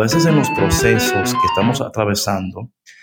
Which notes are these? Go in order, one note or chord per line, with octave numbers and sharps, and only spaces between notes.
E4
G#3
A5
E3
G4
B3
F#4
B2
C6
A#5
C#3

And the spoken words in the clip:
veces en los procesos que estamos atravesando,